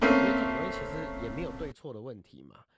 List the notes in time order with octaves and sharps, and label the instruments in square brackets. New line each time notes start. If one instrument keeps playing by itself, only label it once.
[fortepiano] A3 A#3 C4 C#4